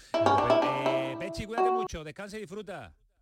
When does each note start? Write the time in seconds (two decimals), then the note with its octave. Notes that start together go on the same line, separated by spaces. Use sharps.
0.14 E4
0.26 C#4
0.38 D4
0.50 E4
0.62 D4
0.86 E4
1.58 F#4